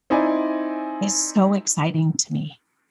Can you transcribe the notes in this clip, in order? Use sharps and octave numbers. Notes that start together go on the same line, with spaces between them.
C4 D#4 E4 D5 G#5